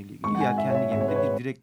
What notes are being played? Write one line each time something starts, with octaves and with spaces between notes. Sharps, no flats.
G#1 G#2 G#3 C#6
F#5
G#5
E5
C#5
E5
G#1 G#2 G#3 E5
C#5
B4
C#5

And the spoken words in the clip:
ile ilgili. Yelkenli gemide bir direkt